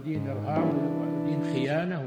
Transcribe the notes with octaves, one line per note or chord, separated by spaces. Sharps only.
G#2
E3 G3 A#3 C#4 D4 E4
E3 D4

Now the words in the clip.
دين إرهاب ودين خيانة